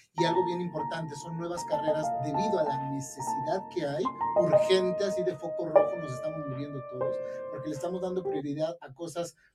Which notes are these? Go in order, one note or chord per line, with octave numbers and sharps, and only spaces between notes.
A#5
A5
A#5
A#5
A#5
A5
D#5
F5
A5
A5
A#5
A5
C6
A#5
D#5
D#5
D5
C5
G4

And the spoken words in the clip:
Y algo bien importante, son nuevas carreras debido a la necesidad que hay, urgente, así de foco rojo, nos estamos muriendo todos, porque le estamos dando prioridad a cosas